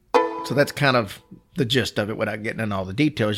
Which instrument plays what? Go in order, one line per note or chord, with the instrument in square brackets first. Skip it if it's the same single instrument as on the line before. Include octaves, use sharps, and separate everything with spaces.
[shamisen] E4 A4 B4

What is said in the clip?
So that's kind of the gist of it without getting into all the details.